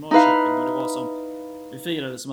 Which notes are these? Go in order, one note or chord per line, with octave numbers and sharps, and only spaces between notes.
D#4 E4 B4 F5